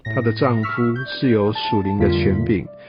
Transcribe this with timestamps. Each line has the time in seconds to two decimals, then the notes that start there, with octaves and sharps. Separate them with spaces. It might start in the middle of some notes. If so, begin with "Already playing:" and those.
0.05 A2 A#6
0.63 C#6 E6 F6 B6
0.95 G6
1.55 A5
1.99 F2 D3 G3 A#3 F4 B6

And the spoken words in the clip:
她的丈夫是有属灵的权柄，